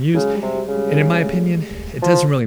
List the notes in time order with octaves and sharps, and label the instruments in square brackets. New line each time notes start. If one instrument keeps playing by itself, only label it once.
[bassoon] C#3 [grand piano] F#3 G#3
[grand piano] G3
[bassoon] C3
[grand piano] G3
[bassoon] C#3
[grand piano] G3
G3
F#3 G#3
G3 A3
[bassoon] F3